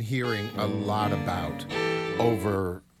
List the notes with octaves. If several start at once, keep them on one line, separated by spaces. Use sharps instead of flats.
G#4
G2 B2
D3 A#3 D4
C#3
E3 G4 A4
F#2 E4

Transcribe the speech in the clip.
hearing a lot about over